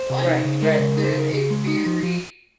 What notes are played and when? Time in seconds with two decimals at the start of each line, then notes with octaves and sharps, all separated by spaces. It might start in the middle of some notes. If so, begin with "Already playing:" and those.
Already playing: C5
0.10 C3
0.27 D#4
0.45 C#3
0.62 G#3 A#4
0.80 C#3
0.97 D#4
1.04 C5
1.15 C#3 A#4
1.33 C#3 G#4
1.50 G#3
1.67 D#4
1.86 F3
2.03 F3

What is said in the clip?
Like, Right, right. There is a very